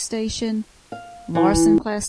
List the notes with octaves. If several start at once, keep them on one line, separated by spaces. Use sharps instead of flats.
F5
E3